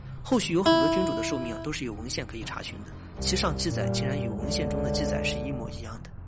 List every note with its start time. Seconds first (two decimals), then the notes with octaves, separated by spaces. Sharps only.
0.66 E4
3.15 C2
3.70 A#2 G3
4.34 C#2 D3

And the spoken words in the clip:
后续有很多君主的寿命啊，都是有文献可以查询的，其上记载竟然与文献中的记载是一模一样的，